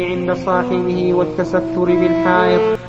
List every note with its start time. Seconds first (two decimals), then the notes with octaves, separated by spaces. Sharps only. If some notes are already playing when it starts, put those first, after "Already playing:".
0.15 C4
0.51 B3
0.92 D#3
1.43 E4
1.86 E4
2.35 A3